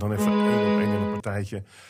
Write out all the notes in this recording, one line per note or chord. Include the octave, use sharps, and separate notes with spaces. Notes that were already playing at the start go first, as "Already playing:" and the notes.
G#3 B4